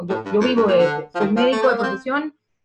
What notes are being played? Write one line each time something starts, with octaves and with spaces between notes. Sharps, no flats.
A2
G2
F2
G2
A#2
D3
F3
D#3
F3
A3
C4
A#3
A#3
C4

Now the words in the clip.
Yo, yo vivo, de, soy médico de profesión,